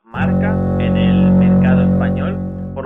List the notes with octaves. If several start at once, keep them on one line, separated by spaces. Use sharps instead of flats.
F#1 F#3